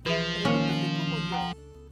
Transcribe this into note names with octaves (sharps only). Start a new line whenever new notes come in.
E3 F3 G#4 E5
D#3 A#3 C#4 A#4
F#5 G5 A#5